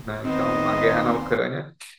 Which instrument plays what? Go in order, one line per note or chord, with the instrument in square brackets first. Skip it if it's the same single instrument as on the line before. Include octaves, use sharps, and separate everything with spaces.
[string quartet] D#3 B3 C5 [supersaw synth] C4 D#4 [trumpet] D#5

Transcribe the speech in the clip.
né? Então, a guerra na Ucrânia